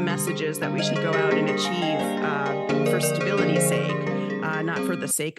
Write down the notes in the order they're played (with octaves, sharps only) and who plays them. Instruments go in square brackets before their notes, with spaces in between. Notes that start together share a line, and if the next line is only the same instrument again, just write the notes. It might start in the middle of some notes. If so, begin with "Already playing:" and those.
Already playing: [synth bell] D3 G3 D4
G4 A#4
G#4 C5
D3 G3 D4
C5 D#5
G#4 C5
G4 A#4
G3 A#3 D4 G#4
G4 A#4
F5 G#5
D#5 G5
G3 A#3 D4 D5 F5
G4
G#4
G4 A#4
D3 F3 A#3 D4 G#4 C5
A#4 D5
A#4 D5
G#4 C5
D3 F3 A#3 D4 A#4 D5
G#4 C5
G#4 C5
G#4
G4 A#4
G3 G4 A#4
C4
G#4
G#4
G3 G#4 C5
C4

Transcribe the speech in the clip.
messages that we should go out and achieve uh, for stability's sake uh, not for the sake